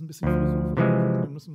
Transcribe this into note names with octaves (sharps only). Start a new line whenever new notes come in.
D2 F3
C3 E3 F3 G#3